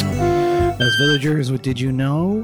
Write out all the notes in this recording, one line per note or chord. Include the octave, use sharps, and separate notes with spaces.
F4
G6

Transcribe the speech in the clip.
That's Villagers with Did You Know?